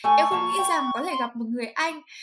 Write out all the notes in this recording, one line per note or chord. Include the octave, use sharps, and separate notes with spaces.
A3 A4 G#5 C#6
F3 A#3
G5
C6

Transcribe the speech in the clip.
Em không nghĩ rằng có thể gặp một người anh